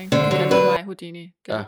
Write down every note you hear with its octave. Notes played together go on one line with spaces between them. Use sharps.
D3 C5
F#3
D3 B4